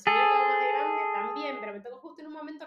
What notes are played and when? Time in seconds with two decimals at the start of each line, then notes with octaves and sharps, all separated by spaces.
0.07 G#4 A4